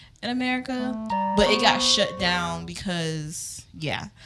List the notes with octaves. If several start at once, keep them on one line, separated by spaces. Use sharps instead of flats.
A3
G3 D5 A#5
B3 C5 C#6
E2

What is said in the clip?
in America. But it got shut down because yeah.